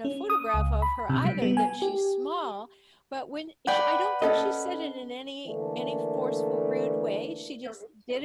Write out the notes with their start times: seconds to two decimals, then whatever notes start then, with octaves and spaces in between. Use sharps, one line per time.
0.05 C#4
0.30 D#6
0.54 C#2
0.82 B5
1.09 C3
1.25 G3
1.42 B3
1.57 G#5
1.82 G4
3.67 B4 D5 F#5 G5
4.22 C#4 A4 D#5
5.46 D3 E3 A3 A#3 D4